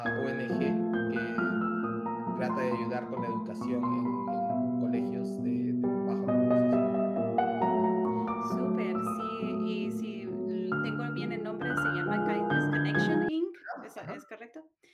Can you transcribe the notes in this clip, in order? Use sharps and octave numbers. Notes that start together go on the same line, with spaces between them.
A#2 G#6
F3 A3
A#2 G6
F#6
F3 A3 F6
E6
A#2 D#6
A#5
F3 A3 A#5
C6
A#2 C6
F3 A3 B5
B2 C#6
C6
G3 B5
F5
B2 E5
G3
B2
G3
B2 D#5
D#5
G3 E5
E5
A#2 E5
F#5
F#3 A3 A#5
A#5
A#2 C#6
D6
F#3 A3 D6
A#2 E6
D#6
E6
F#3 A3
A#2
F#3
A3
D3 F6
F3 G#3
D3 G6
F#6
F6
F#6
F3 G#3
D3 G6
G#6
F3 G#3 G#6